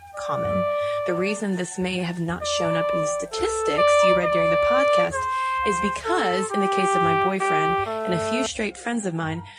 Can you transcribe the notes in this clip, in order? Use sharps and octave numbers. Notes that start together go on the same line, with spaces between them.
D5
D5
A4
D5
D5
C5
A4
G4
G4
A3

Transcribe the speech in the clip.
common. The reason this may have not shown up in the statistics you read during the podcast is because in the case of my boyfriend and a few straight friends of mine,